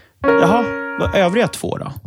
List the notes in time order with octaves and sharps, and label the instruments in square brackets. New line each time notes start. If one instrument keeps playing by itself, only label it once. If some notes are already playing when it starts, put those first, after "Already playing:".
[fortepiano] C#4 A#4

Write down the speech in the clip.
Jaha, vad övriga två då?